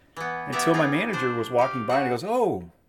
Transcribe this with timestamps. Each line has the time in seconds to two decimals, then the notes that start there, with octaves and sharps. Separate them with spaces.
0.17 E3 B3
0.52 B3 E4 G4 D5 E5 A#5
0.74 G3 D#4 F4 G#4
1.13 D4 C5
1.58 G4 F5
1.90 C#3 F#4 F#5